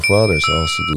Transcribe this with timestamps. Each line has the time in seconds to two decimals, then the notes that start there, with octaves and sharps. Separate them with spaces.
0.04 D7
0.44 E6